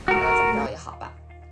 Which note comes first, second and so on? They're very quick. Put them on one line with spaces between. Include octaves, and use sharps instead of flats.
F#4 A#4 A3